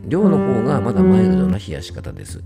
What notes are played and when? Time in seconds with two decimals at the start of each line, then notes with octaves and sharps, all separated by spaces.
0.20 G3
0.95 F#3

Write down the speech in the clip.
涼の方がまだマイルドな冷やし方です。